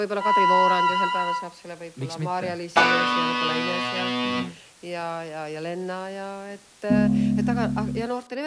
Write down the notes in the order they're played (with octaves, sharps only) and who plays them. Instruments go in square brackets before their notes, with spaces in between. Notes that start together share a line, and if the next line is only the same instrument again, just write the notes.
[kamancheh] B5 F6
[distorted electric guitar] B2 [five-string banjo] B3 D4 A4
[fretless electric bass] C#2 G#3 B3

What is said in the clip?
võib-olla Kadri Voorand ja ühel päeval saab selle võib-olla? Maarja-Liis Ilus ja võib-olla Ines ja mm. -hmm. ja, ja, ja Lenna ja et, et aga ja noorteni